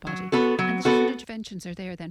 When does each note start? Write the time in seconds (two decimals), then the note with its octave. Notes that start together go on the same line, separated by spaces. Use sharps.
0.07 F#3
0.32 B3 F#4 A4
0.59 F#3
0.85 B3 F#4 A4